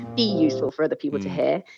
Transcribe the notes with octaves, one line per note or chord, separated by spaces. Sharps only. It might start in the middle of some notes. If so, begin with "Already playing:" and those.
Already playing: A#2
G3 C4 E4 G4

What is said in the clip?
be useful for other people to hear,